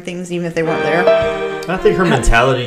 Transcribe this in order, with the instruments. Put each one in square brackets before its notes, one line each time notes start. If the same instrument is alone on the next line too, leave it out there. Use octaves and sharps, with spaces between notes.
[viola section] D#3 G3 G5
[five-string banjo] E5
[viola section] F4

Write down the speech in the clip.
things even if they weren't there. I think her mentality